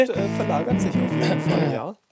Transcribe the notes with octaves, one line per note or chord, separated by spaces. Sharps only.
A1 A2
C#2 G#2 F#3 G3
G#1 G#2 F#3 B3
A#2 D#3
D#3 F3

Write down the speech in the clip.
Äh, verlagert sich auf jeden Fall, ja.